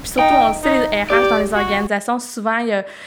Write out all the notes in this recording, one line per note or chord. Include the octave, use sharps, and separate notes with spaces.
D#4 G5
D#4
G4 D5
F#4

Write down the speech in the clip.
Puis surtout, on le sait, les RH dans les organisations, souvent, il y a,